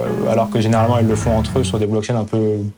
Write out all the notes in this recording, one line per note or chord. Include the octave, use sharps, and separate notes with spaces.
G#3
G#2
A1 G#2 E3
A#1 D#2 A2
F#2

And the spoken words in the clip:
alors que généralement ils le font entre eux sur des blockchains un peu